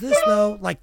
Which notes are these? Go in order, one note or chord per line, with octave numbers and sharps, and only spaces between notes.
D5
E5
D#5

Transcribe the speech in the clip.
this though. Like